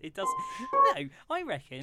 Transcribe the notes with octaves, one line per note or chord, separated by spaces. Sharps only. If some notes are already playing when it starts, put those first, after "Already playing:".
C6
C#5